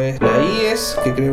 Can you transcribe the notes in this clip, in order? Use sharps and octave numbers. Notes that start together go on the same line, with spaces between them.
A3 B4 C#5 D5
D5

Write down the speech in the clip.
es la IES, que crea